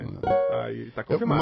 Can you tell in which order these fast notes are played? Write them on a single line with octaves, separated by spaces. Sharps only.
A#4 F#5 C#5